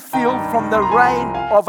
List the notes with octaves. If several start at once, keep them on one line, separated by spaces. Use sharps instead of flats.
D#3 G5 A#5
G2
G2
D#3
C2 C6
A#5
F3 G#5 C6
C2 G5 A#5
C3
F5 G#5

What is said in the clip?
filled from the rain of